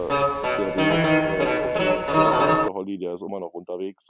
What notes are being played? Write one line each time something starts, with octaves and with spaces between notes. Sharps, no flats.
C#3
B2
D#3
E3
D#3
C#3
B2
G#3
F#3
C#3
D#3
A2
B2
C#3
D#3